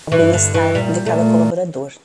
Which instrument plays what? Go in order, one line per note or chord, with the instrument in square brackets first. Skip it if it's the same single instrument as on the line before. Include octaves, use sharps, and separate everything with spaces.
[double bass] G2 [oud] E3
[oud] D3
E3
[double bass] A#2 [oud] G3
[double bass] A#2 [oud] A3